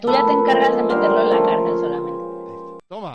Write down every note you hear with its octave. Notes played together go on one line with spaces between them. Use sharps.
A2 F3 A#3 A4 B4
C#3 F3 G#3
D3 G3 A#3 A#4 C5
C#3 F3 A3